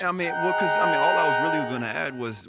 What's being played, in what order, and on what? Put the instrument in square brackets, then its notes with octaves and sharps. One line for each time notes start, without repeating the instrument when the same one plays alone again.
[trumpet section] G#4 D#5 F#5 G5 A#5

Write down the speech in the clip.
and- I mean, well, because I mean, all I was really going to add was